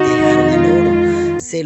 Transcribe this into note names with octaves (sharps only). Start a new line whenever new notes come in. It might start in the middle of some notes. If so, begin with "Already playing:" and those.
Already playing: D#4 F#4
F2 D#3 G#3
F4